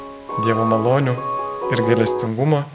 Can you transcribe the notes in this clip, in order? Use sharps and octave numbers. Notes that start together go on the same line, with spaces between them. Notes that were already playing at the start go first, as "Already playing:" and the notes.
Already playing: G#3 C#4 B5
G#3 B3 D#4 C#6
D#6
C#6
G#3 C#4 B5
G#5
D#5
G#3 C#4 C#5
G#4
F#3 C#4 B4
B4
G#4
F#3 D#4 G#4